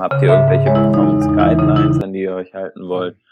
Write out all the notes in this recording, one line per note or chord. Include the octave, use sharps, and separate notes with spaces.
C#3
G#2 E5
G#2
G#3 C#5
E4
E3
D#4
E2
E2
D#4
E3 E4
C#3 D#4
E4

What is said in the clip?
Habt ihr irgendwelche Performance Guidelines, an die ihr euch halten wollt?